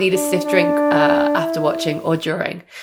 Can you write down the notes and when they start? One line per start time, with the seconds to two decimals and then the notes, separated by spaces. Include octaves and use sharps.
0.12 D4
0.44 D4
1.36 E4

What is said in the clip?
need a stiff drink uh, after watching or during.